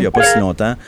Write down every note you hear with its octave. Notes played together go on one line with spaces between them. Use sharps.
G#4 A#4 C#5 F5 F#5